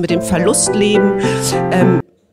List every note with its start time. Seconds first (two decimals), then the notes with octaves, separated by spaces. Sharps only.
0.09 A2 C5 E5
0.37 F3 B4 D5
0.66 B2 G4 B4
0.94 G3 G4 B4
1.23 C3 A4
1.52 F3 G4
1.81 C3 A4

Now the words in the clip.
mit dem Verlust leben? Ähm,